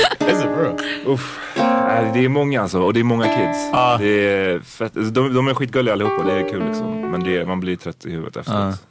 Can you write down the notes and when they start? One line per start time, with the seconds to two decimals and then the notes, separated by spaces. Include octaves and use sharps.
0.20 D4 D#4 G#4
1.56 A#3 C4 C#5
3.23 D4 E4
6.05 G4 C#6
6.25 D4 A#4 C#5
6.60 A3
7.03 F#4